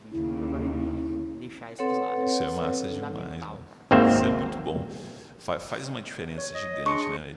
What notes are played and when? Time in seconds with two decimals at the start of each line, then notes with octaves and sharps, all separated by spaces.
0.12 D#2 C#3 E4
1.79 C4 A4 B4 C#5 F#5
3.91 G#1 D#2 A#3 C4 C5 E5
6.38 C#5
6.55 D#5
6.86 D4 G#4 C6 C#6 C#7